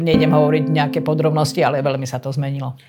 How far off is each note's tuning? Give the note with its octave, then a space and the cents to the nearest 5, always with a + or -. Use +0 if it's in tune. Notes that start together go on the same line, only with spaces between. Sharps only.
A3 +0 C4 +0